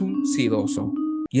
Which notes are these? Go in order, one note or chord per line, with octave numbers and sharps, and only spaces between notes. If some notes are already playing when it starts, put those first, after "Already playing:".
Already playing: C4
D4
C#4
D#4